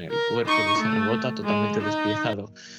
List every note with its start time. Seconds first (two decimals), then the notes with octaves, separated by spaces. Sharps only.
0.10 A#4
0.45 D#4 C#6
0.78 A3
1.44 G#3
1.81 D#4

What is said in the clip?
el cuerpo de ese robot totalmente despiezado.